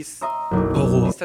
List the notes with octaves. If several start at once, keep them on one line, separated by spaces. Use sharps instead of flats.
D#5 E5 A#5 C6 E6
F#1 B1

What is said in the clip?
ist, Horror. Die